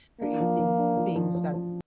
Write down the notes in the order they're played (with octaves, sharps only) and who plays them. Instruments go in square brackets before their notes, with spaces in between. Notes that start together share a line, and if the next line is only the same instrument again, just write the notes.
[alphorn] A#3 [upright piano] D4
[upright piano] F3
F3
D4
F3
F3
F3
F3